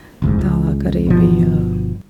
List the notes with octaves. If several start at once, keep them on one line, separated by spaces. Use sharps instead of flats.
F1 D2 G#2
C#2
G1 B2 F3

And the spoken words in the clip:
tālāk arī bija